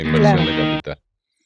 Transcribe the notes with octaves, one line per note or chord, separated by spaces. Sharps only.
D#2
D#3